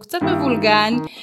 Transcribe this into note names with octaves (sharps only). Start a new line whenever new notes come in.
G2 D#3 A#3 E4 G4
D#3